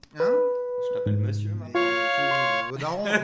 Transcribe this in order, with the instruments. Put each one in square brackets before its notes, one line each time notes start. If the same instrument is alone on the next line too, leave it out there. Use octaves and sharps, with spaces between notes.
[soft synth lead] B4
G#2
[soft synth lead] F4 [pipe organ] C#5 F5
[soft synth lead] C6